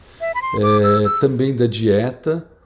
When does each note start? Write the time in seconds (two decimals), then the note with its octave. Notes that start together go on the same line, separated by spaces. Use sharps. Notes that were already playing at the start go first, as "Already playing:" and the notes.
0.21 E5
0.34 B5
0.42 C6
0.63 D6
0.84 E6
1.05 E6